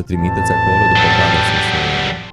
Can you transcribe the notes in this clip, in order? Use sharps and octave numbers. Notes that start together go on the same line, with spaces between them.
A1 F2 A5
F#3 G3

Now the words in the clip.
să trimiteți acolo, după care să se